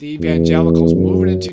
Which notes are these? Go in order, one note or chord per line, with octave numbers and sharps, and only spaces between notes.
E2
F#2